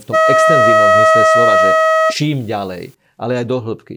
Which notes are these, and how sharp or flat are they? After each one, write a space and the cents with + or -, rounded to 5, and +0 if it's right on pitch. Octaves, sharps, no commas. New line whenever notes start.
D#5 +45